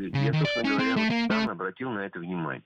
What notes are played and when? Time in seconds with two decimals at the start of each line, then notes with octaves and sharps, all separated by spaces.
0.14 C#3
0.33 D#3
0.45 D5
0.65 C#4
0.79 C4
0.96 A3
1.10 A#3
1.31 A3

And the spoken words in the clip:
И я, собственно говоря, вот сам обратил на это внимание.